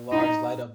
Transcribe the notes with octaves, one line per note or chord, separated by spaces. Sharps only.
D#4